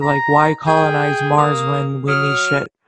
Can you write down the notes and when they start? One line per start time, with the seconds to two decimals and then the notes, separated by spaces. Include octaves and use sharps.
0.02 A#5
0.67 G#4 G5
1.38 A#3 D#6
2.08 F#3 D#6 F6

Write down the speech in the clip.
Like, why colonize Mars when we need shit